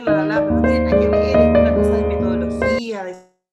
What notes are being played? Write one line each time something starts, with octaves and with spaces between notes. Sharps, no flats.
D#3 D#5
D5
D#2
C5
G#3 D5
D#5
D#2 D#5
D5
G#3
D#2
C5